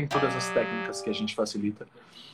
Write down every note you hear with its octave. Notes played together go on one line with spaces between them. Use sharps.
F#3 G4 D5 D#5 F5 G#5 D6